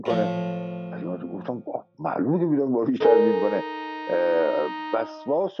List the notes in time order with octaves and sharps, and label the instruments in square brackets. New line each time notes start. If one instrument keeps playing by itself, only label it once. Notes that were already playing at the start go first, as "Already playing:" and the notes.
[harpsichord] A2 F3
[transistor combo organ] D#4 [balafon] A4 A#4 G#5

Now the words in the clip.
کنه. از من گفتم معلومه که بیدم واروش تدوین کنه. وسواس